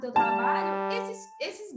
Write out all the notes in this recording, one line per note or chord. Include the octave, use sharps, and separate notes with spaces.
G3 A5